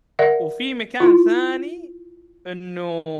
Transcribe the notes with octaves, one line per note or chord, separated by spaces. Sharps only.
A#4 D5 E5 F#5
E4 F4